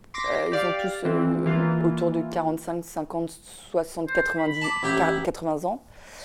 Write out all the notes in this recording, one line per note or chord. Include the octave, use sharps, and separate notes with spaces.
C6 D6 A#6 B6
G4 D5 F5
E3 C4
E3 A#3 F4
C5
B5
A5 D6
A1 E4 G4 B5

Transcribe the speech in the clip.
euh, ils ont tous autour de 45, 50, 60, 90, 80 ans,